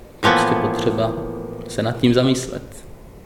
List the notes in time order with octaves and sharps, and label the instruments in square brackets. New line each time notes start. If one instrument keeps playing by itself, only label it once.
[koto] A2 E3 F3 A#3 B3